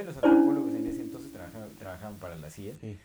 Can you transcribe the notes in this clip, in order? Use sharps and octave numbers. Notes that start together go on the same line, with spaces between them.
C#4 D4 E4 G#4 C5 D5